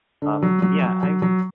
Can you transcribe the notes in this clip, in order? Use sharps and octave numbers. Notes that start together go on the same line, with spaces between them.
D3
F#3
F#3
F#3
F#3
F#3